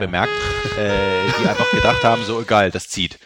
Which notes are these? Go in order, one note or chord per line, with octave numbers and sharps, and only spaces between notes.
G#4
A#4
B4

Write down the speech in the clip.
bemerkt, äh, die einfach gedacht haben, so egal, das zieht.